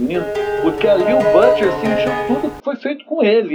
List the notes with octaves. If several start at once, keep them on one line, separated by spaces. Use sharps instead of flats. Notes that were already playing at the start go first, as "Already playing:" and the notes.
G#3
G#3 G4
D3
D3
G#3
G#3 B4
D3 B4
D3 C4
G#3 C4
G#3 B3
D3